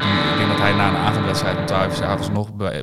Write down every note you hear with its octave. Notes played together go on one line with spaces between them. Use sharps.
E2 D3